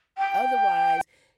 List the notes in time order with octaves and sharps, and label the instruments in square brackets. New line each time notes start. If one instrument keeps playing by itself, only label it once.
[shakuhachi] G5